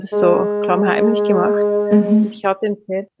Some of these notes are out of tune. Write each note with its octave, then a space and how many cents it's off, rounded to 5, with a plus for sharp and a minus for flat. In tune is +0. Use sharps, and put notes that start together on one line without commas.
G#3 -10